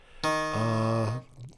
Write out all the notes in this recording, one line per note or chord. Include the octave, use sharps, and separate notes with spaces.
D#3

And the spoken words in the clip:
uh,